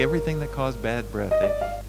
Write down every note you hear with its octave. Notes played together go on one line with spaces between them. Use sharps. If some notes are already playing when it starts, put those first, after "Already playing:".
Already playing: A#4
D#5
D5
F5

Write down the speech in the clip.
Everything that caused bad breath. They,